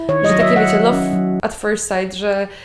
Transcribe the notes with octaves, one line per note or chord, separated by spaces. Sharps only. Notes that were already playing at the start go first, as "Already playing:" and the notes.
Already playing: E4
D#3 C#5
F#3 D#5
E5
F#3
F#5
F#3
C#4
F#3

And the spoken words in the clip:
że takie, wiecie, love at first sight, że